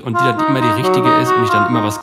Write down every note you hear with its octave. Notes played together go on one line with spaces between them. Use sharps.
F4
D#4
D#4
F#3
D#4
F#4
F4
D#4